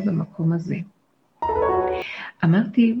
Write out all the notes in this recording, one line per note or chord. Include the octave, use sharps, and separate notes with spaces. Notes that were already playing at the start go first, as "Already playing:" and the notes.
A#5
A4
B4
C#5
F#4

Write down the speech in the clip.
במקום הזה. אמרתי